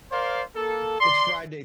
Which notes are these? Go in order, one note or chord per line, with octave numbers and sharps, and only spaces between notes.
A#4 C5 D5 F5 C6
A#3 A4
D5 C6